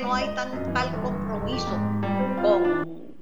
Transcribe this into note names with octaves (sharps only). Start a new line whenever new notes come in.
C#2
D#5
F#2
E3
G1
F1
G4
G#2
G3
C4
F4
D4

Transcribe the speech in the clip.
no hay tan, tal compromiso con,